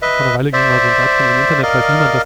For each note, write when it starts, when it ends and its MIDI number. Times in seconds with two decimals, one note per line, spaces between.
0.02 0.35 71
0.02 0.35 75
0.02 0.35 76
0.53 1.61 72
0.53 1.61 74
0.53 1.61 76
1.63 2.22 70
1.63 2.22 74
1.63 2.22 75
1.63 2.22 77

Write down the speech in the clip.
vor einer Weile ging mal so ein Satz rum, im Internet weiß niemand, dass